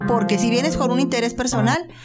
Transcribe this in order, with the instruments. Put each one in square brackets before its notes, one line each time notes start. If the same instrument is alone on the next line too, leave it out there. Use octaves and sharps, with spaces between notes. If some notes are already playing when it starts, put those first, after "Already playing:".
[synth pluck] C#3 G3 G#3 [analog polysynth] F3
[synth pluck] A3 B3
[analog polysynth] C3 A#3